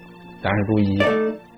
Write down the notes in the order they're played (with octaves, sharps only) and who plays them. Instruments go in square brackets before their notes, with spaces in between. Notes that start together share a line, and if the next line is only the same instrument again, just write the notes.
[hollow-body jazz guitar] D5
D#4
A3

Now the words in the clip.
但是都一一